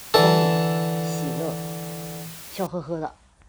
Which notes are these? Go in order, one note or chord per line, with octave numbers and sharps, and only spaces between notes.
D3 E3 A4